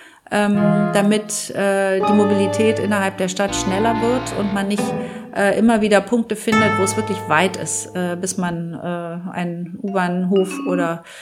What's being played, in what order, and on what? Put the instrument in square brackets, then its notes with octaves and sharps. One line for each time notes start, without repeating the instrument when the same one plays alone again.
[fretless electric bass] E3 [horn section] G#3 F4
[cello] G#2 D4 [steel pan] G#4 D#6 [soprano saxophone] D5
[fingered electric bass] A#1 [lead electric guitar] B3 [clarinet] D4 [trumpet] F4
[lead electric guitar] G#3 A#4
[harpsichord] G3 B3
[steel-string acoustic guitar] G#2 A#3 [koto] A4
[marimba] F5
D#4
C#4
D4